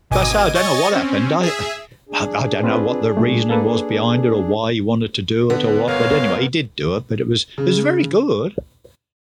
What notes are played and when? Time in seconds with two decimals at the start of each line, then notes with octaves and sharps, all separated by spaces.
0.10 G#1 B2 D#5 G#5 D6 D#7
0.54 C#5 D#5 G#5 C#6 A6
0.92 C4 C#4
1.43 G#4 E5
2.09 D4 G#4
2.64 C4 F4 B4
3.17 A#2 G3 A3
3.49 A#3 A4 B4
5.50 D3 B3
5.87 G1 G#3 F4 A#4 C#5 F5
7.58 C#3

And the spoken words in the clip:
But so I don't know what happened. I, I don't know what the reasoning was behind it or why he wanted to do it or what. But anyway, he did do it. But it was it was very good,